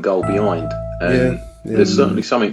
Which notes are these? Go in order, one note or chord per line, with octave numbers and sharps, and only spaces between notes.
A1 E5
G#2 F#3